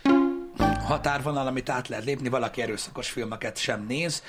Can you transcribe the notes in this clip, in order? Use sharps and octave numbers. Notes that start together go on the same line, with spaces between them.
C#4 F4
A1 D4 G5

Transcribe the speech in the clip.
határvonal, amit át lehet lépni, valaki erőszakos filmeket sem néz.